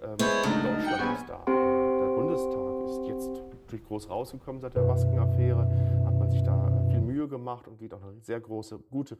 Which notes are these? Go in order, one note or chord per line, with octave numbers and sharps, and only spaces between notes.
G#3 B3 E4 C5 C#5
C#2 A2 F#3 D4 D#4 A#4 A5
F#5 G5 C#7
A#1 G3 B3 C#4 C5 G#5
C4 G4 C5 F#5 C6 D7
F#2 B2 E3